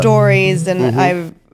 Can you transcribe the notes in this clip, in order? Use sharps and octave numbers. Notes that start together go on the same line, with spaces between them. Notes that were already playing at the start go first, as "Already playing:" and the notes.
Already playing: C3
D3
E3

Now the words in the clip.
stories and Mhm. I've